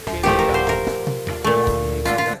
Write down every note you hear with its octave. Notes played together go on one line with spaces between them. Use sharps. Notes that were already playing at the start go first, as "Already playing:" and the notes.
Already playing: A4
A#2 F3 A3 G4
A#4
C5
A#4
A#2 A3
F4
F4